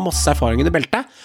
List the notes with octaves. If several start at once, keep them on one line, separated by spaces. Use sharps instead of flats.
D2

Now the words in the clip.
har masse erfaring under beltet.